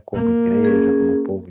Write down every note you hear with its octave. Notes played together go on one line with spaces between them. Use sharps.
A#3
C#4 G#4